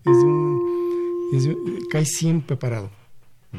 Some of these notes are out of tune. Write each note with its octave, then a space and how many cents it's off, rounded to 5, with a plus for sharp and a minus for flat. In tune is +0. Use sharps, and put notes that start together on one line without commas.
F4 +0 C6 +15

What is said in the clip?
es un, es un, cae siempre parado.